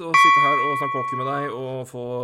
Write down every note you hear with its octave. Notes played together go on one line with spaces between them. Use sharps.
C#6 B6 D7